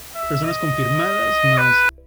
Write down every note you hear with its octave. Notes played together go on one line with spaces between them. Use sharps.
E5
D#5
B4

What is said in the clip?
personas confirmadas, más